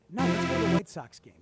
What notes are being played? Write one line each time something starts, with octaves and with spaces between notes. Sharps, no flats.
F2 C3 F3 E4